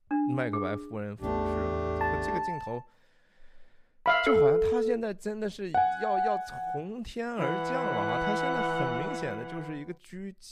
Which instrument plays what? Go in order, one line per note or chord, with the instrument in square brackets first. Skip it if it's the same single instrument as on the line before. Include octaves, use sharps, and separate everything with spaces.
[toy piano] D4
G#4
[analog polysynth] A1 E2 [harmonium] A3 D4 G4
[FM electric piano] A5
[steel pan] E5 F5 B5
[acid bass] A4
[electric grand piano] F#5 G#5
[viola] E3 F#5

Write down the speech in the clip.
麦克白夫人俯视啊，这个这个镜头，就好像他现在真的是要要从天而降了哈。他现在很明显的就是一个居